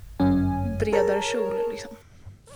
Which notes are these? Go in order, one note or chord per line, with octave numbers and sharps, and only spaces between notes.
G1 F#2 C#4 G#5
G#4 A#4 C#5 A5 A#5